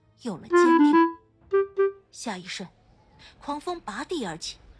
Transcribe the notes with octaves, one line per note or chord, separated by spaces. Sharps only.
F4
E4
D4
E4
G4
G4